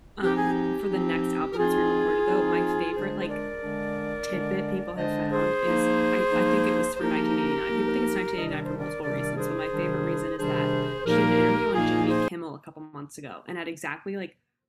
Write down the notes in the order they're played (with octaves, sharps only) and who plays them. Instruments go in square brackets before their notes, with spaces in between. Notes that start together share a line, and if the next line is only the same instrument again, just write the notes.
[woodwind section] F3 C4 D#4 G4
G#4
G4
F3 C4 D#4
A#4
F3 C4 D#4 F4 G#4
F3 C4 D#4
D3 G#3 D4 G#4 C5
C5
A#4 D5
D3 G#3 D4
D3 G#3 D4
D3 G#3 D4 C5 D#5
G#4 C5
F3 A#3 D#4
F3 A#3 D#4
C5
F3 A#3 D#4 G4 A#4
F3 A#3 D#4
C3 D#3 G3 D4 D#5
D5
C5
A#4 D5
C3 D#3 G3 D4 A#4 D5
G#4 C5
C3 D#3 G3 D4
C3 D#3 G3 D4 G#4 C5
A#2 F3 A#3 D#4 G4 A#4
A#2 F3 A#3 D#4 F4 G#4
G#4 C5